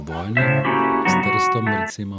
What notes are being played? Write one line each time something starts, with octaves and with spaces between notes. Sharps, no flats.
A2 C#3 C5 E5
A3 A#3 C#4 E4 F#4 G4
G2 C#3 F#3 B3 D#4 F#4
F#4
A3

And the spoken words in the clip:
vojni, s Trstom recimo.